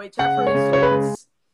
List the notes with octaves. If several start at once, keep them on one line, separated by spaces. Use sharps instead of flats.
C#3 F#5
G#3
C#5
C#3
C#3 C#5
B4
G#3